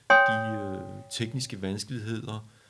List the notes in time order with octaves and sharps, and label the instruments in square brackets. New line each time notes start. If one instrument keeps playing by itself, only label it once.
[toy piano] C#5 G5 G#5 C6 D#6